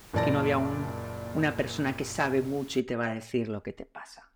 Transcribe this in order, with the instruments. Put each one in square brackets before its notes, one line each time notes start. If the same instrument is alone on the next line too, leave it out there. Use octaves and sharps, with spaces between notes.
[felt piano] F#1 A#2 E3 D5 A5 A#6